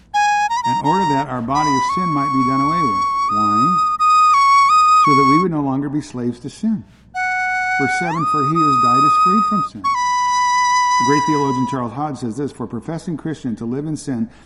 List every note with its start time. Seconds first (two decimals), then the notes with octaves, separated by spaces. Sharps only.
0.14 G#5
0.49 A#5
0.57 B5
0.63 A#5
0.84 A#5
1.54 B5
1.89 C#6
3.29 D#6
3.99 D#6
4.34 C#6
4.69 D#6
5.05 C#6
7.15 F#5
8.19 D#6
8.55 D#6
9.84 C#6
9.95 B5